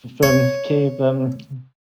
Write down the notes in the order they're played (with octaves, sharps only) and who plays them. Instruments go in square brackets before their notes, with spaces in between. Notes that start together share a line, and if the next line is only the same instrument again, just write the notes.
[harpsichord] C#5